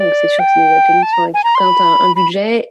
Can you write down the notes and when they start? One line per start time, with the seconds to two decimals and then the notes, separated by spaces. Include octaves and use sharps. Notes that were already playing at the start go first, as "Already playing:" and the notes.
Already playing: D5
0.39 G5
1.03 A5
1.13 A#5
1.34 G#5
1.44 A#5
1.55 C6
1.59 B5
2.16 B5